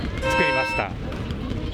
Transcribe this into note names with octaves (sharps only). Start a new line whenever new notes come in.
D#4 C5 E6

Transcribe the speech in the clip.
作りました。